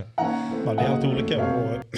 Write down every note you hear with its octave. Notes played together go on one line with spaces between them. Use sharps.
D#3 A#3 C#4 F#5 A#5
A2 A3 C4
C#3 F#3 A#3 D#5 F#5
A#2 A3 C#4
C3 F#3 C4 C#5 F5